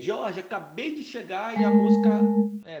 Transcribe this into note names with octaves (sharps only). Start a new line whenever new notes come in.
G#3 A3 A#4